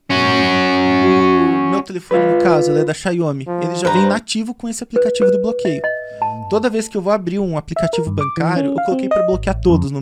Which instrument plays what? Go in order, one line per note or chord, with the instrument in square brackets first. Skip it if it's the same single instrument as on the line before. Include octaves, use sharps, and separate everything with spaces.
[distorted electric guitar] C#4 F#4
[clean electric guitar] F4 B4
[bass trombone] F3
[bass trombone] G2 [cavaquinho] B4 A#5 [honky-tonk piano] C5
[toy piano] B4
B4
E5
D#5
A5
[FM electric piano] E5
A#4
G2
D6
E3
C#4
F5
C4
D#5
G#1
A1
F2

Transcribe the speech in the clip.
Entendi. O meu telefone, no caso, ele é da Xiaomi. Ele já vem nativo com esse aplicativo de bloqueio. Toda vez que eu vou abrir um aplicativo bancário, eu coloquei para bloquear todos no